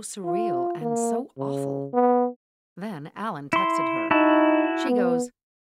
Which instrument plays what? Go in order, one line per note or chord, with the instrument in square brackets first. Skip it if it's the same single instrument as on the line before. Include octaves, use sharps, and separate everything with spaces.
[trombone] F4
A#3
C#3
B3
[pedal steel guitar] E4 C6
[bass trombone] D#4 [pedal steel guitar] E4 F#4 A5
[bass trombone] B3